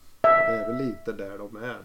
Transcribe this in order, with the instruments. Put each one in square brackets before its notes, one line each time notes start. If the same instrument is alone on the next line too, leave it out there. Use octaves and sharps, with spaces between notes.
[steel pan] E5